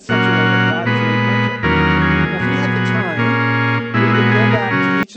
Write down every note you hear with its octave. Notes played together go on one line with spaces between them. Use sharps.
A#2 F#3 A#3 C#4 F#5
A#2 G#3 B3 B4
E2 D#3 F#3 A#3 C#4 A#4
G#4
A#2 F#3 B3
A#2 A#3 C#4
A#2 G#3 B3 E4
F#4
G#4
A#4
C#3 F#3 C#4